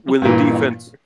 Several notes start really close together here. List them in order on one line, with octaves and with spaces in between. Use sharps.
G2 A#2 E3